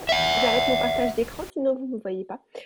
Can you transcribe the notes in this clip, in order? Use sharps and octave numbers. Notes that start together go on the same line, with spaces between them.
E5 F#5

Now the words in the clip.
j'arrête mon partage d'écran, sinon vous ne me voyez pas.